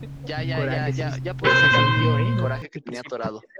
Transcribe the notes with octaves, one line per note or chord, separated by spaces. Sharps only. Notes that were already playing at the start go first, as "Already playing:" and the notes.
Already playing: C#3
C3
C3 C5
A#2
A#2